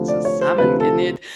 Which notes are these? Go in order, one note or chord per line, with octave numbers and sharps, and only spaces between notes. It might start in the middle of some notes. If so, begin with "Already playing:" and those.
Already playing: D2 C3 F3
D5
C#5
C5
D2 C3 F3 B4
A4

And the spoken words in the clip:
zusammengenäht?